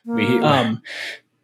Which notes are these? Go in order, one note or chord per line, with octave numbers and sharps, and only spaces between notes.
A#3